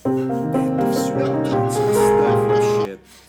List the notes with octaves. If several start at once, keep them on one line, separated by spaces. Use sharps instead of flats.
C3 C4
A#3
D#3
C4
G3 A#3
C4
C3 C#4
D#4
A#2 G4
G#4
G#3
A#4
G#4
A#2 G4
G#4
G#3